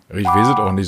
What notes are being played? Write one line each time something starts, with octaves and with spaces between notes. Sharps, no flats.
F#5 G5 B5 D6